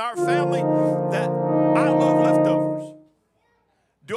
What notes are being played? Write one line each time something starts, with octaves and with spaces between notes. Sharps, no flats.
D3 F3 A#3 F4
D#4
D#4